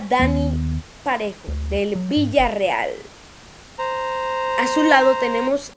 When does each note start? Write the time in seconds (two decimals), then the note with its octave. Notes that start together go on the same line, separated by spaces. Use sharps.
0.20 D#2 B3
1.48 D2
1.95 F#3
2.17 G#2
2.39 F#1
3.79 C5 A#5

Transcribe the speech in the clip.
Dani Parejo del Villarreal. A su lado tenemos